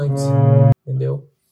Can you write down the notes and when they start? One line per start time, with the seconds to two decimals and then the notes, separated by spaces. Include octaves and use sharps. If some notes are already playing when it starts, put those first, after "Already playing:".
0.10 A#2 C#3